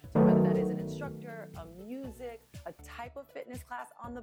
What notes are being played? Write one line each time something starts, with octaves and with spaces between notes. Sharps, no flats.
D#3 F#3 A3 B3